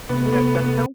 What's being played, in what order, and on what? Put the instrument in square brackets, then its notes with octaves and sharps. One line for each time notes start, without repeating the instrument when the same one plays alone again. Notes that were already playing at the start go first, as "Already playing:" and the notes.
[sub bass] C3 [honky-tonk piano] B3
[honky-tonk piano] A3
B3
B3